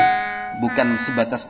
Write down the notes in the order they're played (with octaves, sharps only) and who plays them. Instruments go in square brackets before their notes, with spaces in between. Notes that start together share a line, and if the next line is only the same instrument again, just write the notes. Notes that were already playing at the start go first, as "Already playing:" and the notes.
Already playing: [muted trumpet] G#3 [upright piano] F#5
[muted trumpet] B3